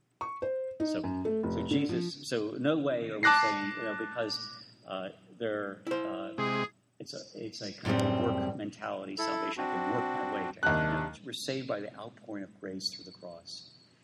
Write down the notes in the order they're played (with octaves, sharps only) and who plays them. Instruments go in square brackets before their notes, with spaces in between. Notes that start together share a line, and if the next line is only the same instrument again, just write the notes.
[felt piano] C#6
C5
D#4
F#2
A3
F1
D3
F3
[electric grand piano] A5 D6 F#6 A#6 C7
[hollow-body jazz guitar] E4 C5
[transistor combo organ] C3 G#3 [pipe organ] G#4
[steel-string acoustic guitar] F#2 A2 C#3 G3 C4
[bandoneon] E4 A4
C4 D4 F#4
[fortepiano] D#2 F#6 [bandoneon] C3 D4